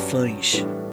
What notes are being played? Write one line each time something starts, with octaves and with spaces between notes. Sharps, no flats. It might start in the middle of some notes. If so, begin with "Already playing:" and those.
Already playing: G2 F#3 C#4 G4 B4
A2 E3 G3 B3 D4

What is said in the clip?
fãs.